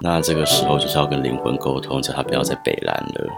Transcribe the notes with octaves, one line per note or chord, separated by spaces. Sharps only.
B4
C#5
D5
E5
D2 D3 G3 D5 F#5
B4
F#2 C#3 E3 A3 B4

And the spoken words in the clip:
那这个时候就是要跟灵魂沟通，叫他不要再北烂了。